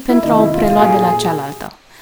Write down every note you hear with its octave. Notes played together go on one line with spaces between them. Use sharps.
E4
C3 D#3 D#4
E4
F4
A#2 F4
G#4
G#4
G#4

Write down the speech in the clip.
pentru a o prelua de la cealaltă.